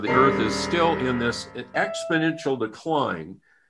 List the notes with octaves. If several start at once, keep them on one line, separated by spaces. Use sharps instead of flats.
D#1 G2 G#3 D4 A#4 C7
E5